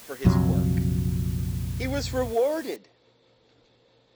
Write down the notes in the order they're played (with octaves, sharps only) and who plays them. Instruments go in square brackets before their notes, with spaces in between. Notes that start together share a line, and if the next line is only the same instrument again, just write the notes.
[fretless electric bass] A#1 F2 C3 F#3